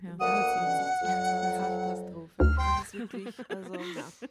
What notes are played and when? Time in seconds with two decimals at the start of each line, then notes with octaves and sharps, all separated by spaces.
0.20 D2 A#3 F#5 D#6
0.61 B2 D3 C#4
1.01 F2 F#3
2.40 D2 F6
2.58 G5 C6